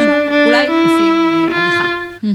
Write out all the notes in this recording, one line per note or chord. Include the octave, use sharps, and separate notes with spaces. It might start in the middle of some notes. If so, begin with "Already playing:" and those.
Already playing: D4
D4
E4
F4